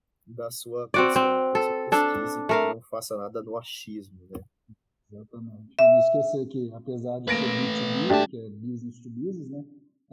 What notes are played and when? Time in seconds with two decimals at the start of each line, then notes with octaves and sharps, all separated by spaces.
0.94 C4 F#4 D5
1.16 C4
1.55 A4
1.92 D4 A4
2.49 A3 A#4 F5
5.79 E5
7.28 A3 A#3 B4 A#6 D7
8.10 G2 A3 D4 G4 A5